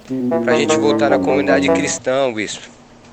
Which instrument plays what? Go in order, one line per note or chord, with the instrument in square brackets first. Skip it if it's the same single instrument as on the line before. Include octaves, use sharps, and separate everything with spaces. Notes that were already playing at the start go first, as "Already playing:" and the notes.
[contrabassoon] C3
B2
[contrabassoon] A#2 [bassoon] E3
[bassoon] D#3
[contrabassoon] G#2
[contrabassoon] A2 [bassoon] D#3
[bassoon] D3
[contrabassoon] G2 [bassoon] C3
[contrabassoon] F#2
[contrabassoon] G2 [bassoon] C3
[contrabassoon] F#2 [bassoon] D#3
[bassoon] E3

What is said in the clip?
pra gente voltar na comunidade cristã, bispo.